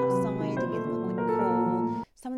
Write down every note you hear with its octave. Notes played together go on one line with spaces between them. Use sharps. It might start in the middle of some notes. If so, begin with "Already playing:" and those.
Already playing: C3 B4
F#3
C3
D#3
A#2 C5
A3
A#2
F#3
A#2 A#4
A4
A#3 A#4
A#2
F3
A2